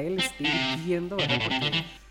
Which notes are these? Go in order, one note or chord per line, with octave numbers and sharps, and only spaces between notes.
C4
D3
C3
D3
B2
A2
C3
D3
E3